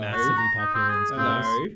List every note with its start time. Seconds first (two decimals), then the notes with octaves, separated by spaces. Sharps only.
0.13 F#4
0.37 A#5
0.58 D#4
0.74 C4
0.89 G#4
1.18 C4
1.44 C6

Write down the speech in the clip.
massively popular in schools? No.